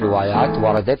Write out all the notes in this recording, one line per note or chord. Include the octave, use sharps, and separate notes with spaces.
A1
G#2 E3 A3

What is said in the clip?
روايات وردت